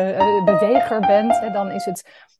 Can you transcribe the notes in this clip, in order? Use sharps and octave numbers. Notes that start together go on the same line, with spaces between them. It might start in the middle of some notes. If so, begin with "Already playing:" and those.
A#5
D#5
F5
G5
F5